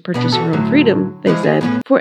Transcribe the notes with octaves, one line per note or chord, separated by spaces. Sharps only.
B2 B3 D4
E3 F#4 A4
A2 D3 F#3
E3 F3 G#3
G#4
A2 B3 C#4